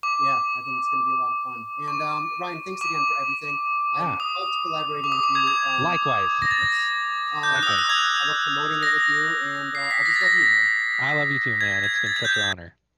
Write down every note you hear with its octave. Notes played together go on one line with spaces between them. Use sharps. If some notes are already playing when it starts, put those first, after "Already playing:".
D6
C#6
D6
D#6
D6
D#6
D6
G#6
G#6
A#6
A6
G6
F#6
D#6
E6
F#6
G#6
A#6
C7
B6
A#6
A6
A#6
G#6
G#6
A6
G#6
G6
G#6